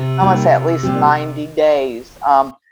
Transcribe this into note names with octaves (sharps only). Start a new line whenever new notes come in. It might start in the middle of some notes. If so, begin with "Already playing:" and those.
Already playing: C3
G3 A#3 D#4 G4
A#2 G3 C4 G4